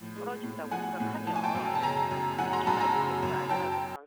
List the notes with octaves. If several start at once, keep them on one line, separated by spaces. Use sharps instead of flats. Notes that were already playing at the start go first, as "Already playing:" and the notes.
Already playing: A2 F3
G#3
A2
F3 F#5 G#5
A2
F3 A5
G#5
G5 A5
F#2
A5
C#3 G#5 A#5
F#2
F3 F#5 G#5
A#5 C6
F#2 A5 B5
G#5 A#5
C#3
F#2
F#3 G5 A5